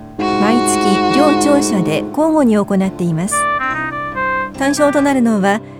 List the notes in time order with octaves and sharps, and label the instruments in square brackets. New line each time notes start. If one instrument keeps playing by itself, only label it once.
[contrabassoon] G#2 [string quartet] F#4
[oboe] D5
C4
D#4
D5
C5
G#5
G4